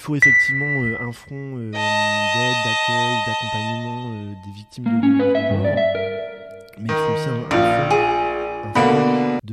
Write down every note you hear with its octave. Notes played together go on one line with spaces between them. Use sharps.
B6
D#5 A5
A#3
C#4
B4
E5
G2
D5
E5
A#4
D#3
A#1 F3 F5
G#4
B2 D3 A#3 B5